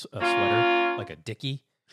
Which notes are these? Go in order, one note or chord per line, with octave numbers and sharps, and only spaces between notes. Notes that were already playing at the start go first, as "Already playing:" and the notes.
A#3 C#4 F4